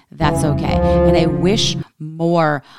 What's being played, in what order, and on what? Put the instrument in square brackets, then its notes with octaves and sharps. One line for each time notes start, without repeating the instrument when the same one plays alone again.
[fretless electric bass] F1 E2 C#3 G3 [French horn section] E3
[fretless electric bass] C#2 C#3 E3 [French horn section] F3
[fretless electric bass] F1 F2 C#3 F3
C#3 E3 G3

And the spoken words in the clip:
That's okay. And I wish more